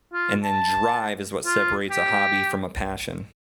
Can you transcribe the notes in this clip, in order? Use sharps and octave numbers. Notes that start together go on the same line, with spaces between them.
F4
A5
F4
G4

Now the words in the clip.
And then drive is what separates a hobby from a passion.